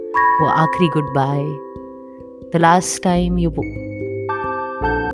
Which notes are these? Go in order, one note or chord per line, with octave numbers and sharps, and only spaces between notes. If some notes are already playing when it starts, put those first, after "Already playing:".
B5 C#6 G#6 A#6
A1
G#2 C#7
A5 D6 G6
A#1 A4 F#5 A5 G6